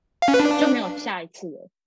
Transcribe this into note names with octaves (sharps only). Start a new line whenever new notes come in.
F5
C#4
B4
D4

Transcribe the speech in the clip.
就没有下一次了，